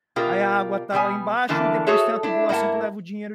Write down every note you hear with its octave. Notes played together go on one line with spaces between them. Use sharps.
B2 F4 G4 A#4
B2 G3 B3 G#5
E2 D3 E3 A#3 D4 A5
F#4 G#4 A4 C#5 E5
D4 E4
G2 A#3 E4 A#4 F#5 A5